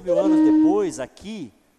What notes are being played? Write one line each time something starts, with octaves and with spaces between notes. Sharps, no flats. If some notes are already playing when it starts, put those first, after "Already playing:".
C5
D5
D#4